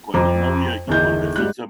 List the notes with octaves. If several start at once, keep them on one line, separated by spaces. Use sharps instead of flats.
F2 A#5 D6
G1 E2 D#3 G6
G#2 G3 F#6